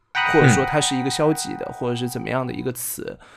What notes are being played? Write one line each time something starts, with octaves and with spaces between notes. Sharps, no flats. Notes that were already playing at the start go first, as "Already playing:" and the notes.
F#5 G5 A#5 B5 D#6 F#6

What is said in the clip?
或者说它是一个消极的，或者是怎么样的一个词？